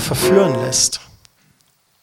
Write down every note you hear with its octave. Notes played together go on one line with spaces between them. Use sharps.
F#3 A#3 C4 E4 F#4 G#4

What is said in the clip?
verführen lässt.